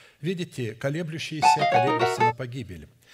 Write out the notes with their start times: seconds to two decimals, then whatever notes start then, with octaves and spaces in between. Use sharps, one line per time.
1.42 F#5 G#5 A5
1.59 D#5 F5
1.72 C#5 F#5 G#5
1.87 D#4 A#4
1.99 F#4 A#4 E5 F#5
2.17 G#4 A4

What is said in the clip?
Видите, колеблющиеся колеблются на погибель.